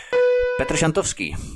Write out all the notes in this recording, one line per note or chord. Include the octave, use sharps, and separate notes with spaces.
B4